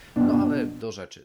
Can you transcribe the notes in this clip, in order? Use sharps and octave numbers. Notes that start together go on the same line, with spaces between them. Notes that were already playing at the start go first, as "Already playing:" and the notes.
B2 D4
B2